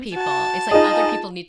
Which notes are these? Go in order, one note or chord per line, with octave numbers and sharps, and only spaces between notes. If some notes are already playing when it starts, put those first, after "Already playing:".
F#4 A5
D#4 F4 G#4 D#5